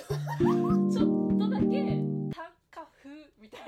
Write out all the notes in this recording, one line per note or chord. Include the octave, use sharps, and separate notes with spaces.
D3
G3 A#3 D4 F4
G3
A#3 D#4 G4
G3
A#3 D#4 G4
D3